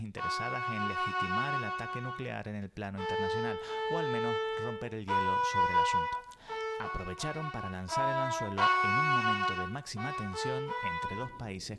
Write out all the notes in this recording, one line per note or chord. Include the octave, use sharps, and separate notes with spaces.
F#4
A4
A4
B4
A4
F#4
F#4
E4
F#4
F#4
A4
B4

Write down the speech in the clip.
interesadas en legitimar el ataque nuclear en el plano internacional, o al menos romper el hielo sobre el asunto aprovecharon para lanzar el anzuelo en un momento de máxima tensión entre dos países